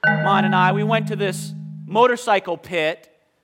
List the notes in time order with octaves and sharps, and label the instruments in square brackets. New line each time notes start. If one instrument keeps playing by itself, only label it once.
[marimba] D#3 G#3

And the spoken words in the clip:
mine and I, we went to this motorcycle pit